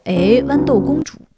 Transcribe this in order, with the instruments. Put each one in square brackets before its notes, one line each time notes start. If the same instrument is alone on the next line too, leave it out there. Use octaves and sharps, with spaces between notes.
[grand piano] C#2 [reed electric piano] C#4
[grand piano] C#3 F#3 B3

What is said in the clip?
哎，豌豆公主，